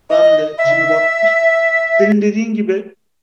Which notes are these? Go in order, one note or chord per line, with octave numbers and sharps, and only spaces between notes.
D#5
E5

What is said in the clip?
Ben de Jimmy Butler. Senin dediğin gibi